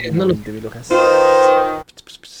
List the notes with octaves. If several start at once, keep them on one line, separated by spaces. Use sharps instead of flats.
D#3 F4 B4 C5